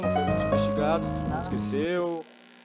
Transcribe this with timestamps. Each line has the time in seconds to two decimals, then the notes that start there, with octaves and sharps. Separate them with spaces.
0.03 F#2 D#5
0.16 F#5
0.27 G#1 D#5
0.40 D#5
0.52 G#2 C#5
0.77 G#1
1.02 D#2
1.27 F1
1.52 G#2